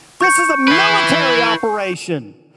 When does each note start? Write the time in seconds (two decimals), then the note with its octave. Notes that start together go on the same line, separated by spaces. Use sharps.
0.21 C#6 G6 C#7
0.68 E4 B4 G6 C7